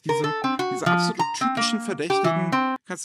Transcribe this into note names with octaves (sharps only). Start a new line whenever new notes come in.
A#4
A4
C4
F#4
F3
A#5
C4
A#3
G4
E3
C4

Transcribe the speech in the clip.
diese, diese absolut typischen Verdächtigen. Kannst